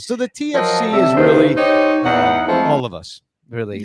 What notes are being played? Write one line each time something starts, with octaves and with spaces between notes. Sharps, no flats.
F3 F#3 A4 A#4 D#5
C3 F#3 A4 D5 E5
D#2 C#3 E3 C5
D#4 G4 C5 C#5
E2 B3 D#4 F#5
F3 G#3 A3 C4 E4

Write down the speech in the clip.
So the TFC is really um, all of us, really.